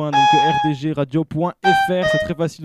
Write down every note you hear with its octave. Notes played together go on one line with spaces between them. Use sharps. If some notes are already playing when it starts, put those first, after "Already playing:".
G#5
G5
D#5